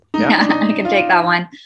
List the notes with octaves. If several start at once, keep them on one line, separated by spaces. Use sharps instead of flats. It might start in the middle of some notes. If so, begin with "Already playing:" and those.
D#4
D4
D#4
F4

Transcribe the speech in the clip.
Yeah. yeah, I can take that one.